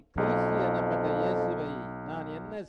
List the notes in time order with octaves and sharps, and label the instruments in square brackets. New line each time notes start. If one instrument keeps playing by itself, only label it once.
[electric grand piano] B1 [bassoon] F2